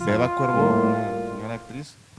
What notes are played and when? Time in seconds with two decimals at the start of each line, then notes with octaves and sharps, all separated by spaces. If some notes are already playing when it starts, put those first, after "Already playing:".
Already playing: F4
0.53 A2 G3 A#3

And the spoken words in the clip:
Beba Cuervo, una señora actriz,